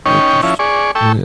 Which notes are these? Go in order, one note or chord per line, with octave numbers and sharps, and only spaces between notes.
C#4 D#4 C#5 G5
F3 C#4 E4
G#4 D5 C#6
A4 G5 C#6 E6